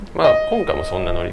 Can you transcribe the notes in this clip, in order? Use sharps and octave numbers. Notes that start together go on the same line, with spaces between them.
D#5